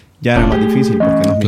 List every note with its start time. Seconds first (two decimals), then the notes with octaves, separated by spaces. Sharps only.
0.36 E1 C#4 D4 F4
0.52 A3 G4 G#4
1.00 E3 C#4 D#5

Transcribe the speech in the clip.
ya era más difícil porque nos Claro.